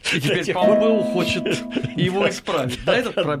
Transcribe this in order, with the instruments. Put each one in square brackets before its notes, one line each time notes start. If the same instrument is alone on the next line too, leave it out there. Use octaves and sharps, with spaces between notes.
[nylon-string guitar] A3 B3 E4 C5 D#5 E5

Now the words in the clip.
И теперь Помпео пор... хочет его исправить, да, этот пробел?